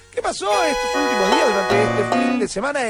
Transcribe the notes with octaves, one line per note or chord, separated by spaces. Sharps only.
B4 G#5 B5
F#4 D#5
A4
A#2 F3 C#4 D5
F3 B3 C#4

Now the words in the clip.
¿Qué pasó estos últimos días durante este fin de semana?